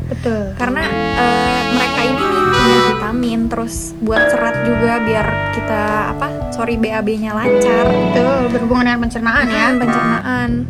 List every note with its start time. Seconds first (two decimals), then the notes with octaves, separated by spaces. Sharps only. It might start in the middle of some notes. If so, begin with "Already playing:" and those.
0.82 G#3 C#4 A4 F5
2.18 G#3 F#4 G4 D#6 E6
2.53 B4
4.16 D4 A#4 D5 E5 G#6
7.44 F#3 G#3 B3 E4 B4 C#7
9.46 E5
9.87 F4 G4 D#5 C#6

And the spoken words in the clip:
betul Karena eh, mereka ini nih punya vitamin, terus buat serat juga biar kita apa, sorry BAB-nya lancar, betul berhubungan dengan pencernaan ya Mm, pencernaan.